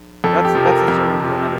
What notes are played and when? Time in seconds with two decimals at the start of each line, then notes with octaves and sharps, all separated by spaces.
0.24 F2 A4
0.45 G4
0.55 C3 F3
0.66 A#4
0.88 F2
1.20 C3 F3